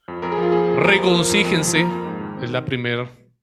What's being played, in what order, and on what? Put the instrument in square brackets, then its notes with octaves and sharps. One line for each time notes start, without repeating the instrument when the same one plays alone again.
[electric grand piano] F2
F2 A#4
G#4
F3 F4
A#3 G#4
F2
F2 A#4
F3
A#3
F2
F2
F3
A#3 A#5
F2
G#2
D#3
C4